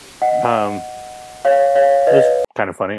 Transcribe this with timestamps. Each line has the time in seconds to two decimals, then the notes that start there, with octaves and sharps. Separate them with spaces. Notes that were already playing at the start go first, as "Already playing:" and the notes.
0.22 D#5 F#5
1.45 C#5 F5
1.76 C#5 F5
2.07 B4 D#5